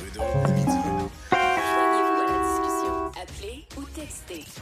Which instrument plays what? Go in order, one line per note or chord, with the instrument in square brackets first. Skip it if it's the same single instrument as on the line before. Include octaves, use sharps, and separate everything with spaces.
[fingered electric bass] C#2 [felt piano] C5 C#5 G5
[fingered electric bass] D2 G#2 [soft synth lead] C#3
[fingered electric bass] G2 F#3
[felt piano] F#2 C#5 G5 [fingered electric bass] C4 [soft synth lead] G#5
[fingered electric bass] F1 [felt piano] A#1 G3
[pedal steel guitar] F#4 C5 F5 G5
E4 F#4 G4 G#5